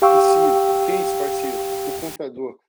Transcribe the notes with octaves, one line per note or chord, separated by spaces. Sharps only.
G4 F5 G5 C#6 E6